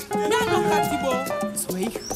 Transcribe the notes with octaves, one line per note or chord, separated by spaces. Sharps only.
G#4
A4
F4
G#4
G#4
G#5
F5
F5
E5
D5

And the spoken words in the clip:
Nyano katibo. Swei